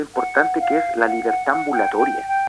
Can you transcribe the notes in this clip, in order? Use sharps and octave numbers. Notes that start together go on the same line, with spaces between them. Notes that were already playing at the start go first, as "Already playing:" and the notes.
F#5
F5
F#5
F#5
F#5
G5
G5
G5